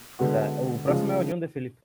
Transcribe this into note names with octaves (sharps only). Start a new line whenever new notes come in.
D3 G#3 B3 F#4
C#3 F3 G#3 C#4